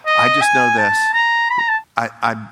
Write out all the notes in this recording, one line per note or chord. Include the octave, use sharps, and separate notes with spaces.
D#5
G#5
A5
A#5
B5
A#5
A5